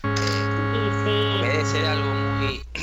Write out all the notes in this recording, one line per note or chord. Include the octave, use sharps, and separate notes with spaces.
G#2 C#4